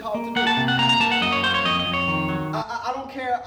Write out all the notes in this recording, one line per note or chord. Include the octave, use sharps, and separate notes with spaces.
A#3
A#3 F#5
A5
C3
F#5
A#3 A#5
A#5
A#3 A5
F#5
F#2 D#5
C#5
A#3 C5
C#5
F2 D#5
D#5
F2
C#5
D#3
F#3